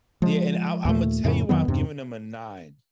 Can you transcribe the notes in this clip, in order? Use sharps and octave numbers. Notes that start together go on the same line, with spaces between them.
F3 G#3
D#2 A#2 A3
F2 A2 C#3
F2 D#3 F#3 B3
E2 G2 C3